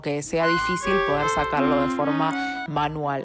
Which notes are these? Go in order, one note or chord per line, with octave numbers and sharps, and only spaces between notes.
C6 F#6
G4 C#5
A4 C5
C4 F4
C#4 D#4
F#5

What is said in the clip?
que sea difícil poder sacarlo de forma manual.